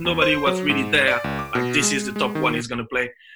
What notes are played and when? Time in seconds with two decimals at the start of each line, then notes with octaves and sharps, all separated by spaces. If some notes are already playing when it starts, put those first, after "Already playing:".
0.05 E2
0.22 C5
0.47 F#3
0.70 G#2
1.08 D5
1.24 C#2
1.39 D6
1.55 B2
1.83 G#3
2.16 G#3
2.35 D#3